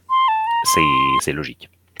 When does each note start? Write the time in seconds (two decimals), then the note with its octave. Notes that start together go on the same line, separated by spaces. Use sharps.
0.10 C6
0.28 A5
0.47 A#5
0.65 C6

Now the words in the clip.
c'est c'est logique.